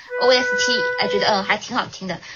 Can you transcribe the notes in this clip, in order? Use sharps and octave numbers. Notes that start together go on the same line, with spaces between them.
B4